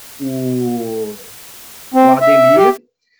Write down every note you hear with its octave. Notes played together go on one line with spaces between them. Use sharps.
C4
E5
G4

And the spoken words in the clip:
o, o Ademir